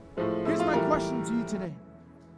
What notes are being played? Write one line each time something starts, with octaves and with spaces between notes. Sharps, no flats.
A2 F3 G#3
A2 F3 G#3 E4
F4
A2 E3 G3 A#4